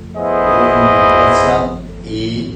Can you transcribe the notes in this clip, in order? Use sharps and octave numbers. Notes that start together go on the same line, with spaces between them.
B3 E4 G#4 C5 D#5